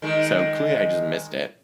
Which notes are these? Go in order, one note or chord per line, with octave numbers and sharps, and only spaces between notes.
D#3 G#3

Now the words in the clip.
So clearly I just missed it.